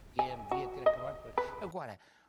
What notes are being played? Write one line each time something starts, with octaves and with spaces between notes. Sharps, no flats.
G#5
F#4
D#5
B4